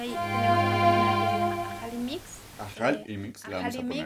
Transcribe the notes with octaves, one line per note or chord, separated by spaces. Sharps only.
G#2 F4 G5